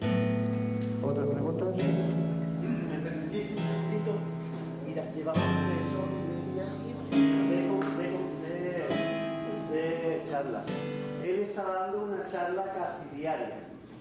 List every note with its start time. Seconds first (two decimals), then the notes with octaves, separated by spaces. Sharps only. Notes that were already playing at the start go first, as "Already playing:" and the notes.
0.01 A2 F#3 B3
1.78 D2 C#3 E3
3.57 C3 E3 G#3
5.34 G2 D3 F3 G#3 C4
7.12 D#3 G#3 C#4 E4 G4
8.90 D#3 G#3 C4 E4 G#4
10.67 D3 G3 B3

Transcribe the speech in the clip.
¿Otras preguntas? ¿Me permitís un segundito? Mira, llevamos tres horas y media de, de, de- de charlas. Él está dando una charla casi diaria.